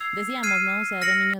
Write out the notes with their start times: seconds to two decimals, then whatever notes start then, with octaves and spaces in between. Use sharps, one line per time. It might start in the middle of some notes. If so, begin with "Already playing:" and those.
Already playing: E6 G#6 C7 F7
0.43 F6 G#6 C7 D#7
1.01 F6 A#6 C#7 F#7